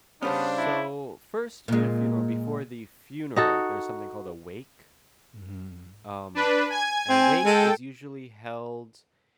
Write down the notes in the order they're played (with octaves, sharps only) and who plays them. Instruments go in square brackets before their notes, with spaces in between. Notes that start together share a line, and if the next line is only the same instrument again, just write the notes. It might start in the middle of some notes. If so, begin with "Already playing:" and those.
[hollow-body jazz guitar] C#3 G3 C#4 [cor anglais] B3 [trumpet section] D4 [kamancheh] C5 F5
[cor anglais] E4
[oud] A#2 G#3
[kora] D#4 F#4 A4
[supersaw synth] D4 B4
G#5 G#6
[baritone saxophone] C4
[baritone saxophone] G#3 [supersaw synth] A4 G5